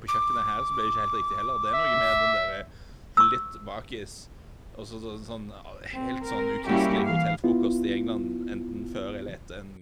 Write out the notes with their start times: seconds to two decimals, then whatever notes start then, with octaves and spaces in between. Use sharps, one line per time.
0.08 D6
1.74 E5
3.17 C#6 E6
5.93 C4
6.23 C4 A#4
6.67 G3 A#3 C#4 E4 F#4 G4
7.06 E3 F5
7.44 B3 E4 F4